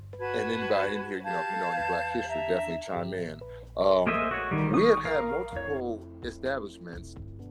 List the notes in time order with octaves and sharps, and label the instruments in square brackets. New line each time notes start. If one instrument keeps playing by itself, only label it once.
[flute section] F#4 B4 A5 G#6
F5 A5 G6 G#6
E5 A#5
[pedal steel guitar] A#3 G#4 C5 D#5 E5
F#4 C#5
D#3 G3
C#6 D#6
A#4 F5
C#5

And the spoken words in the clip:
and anybody in here, you know, if you know any Black history, definitely chime in. Um, we have had multiple establishments,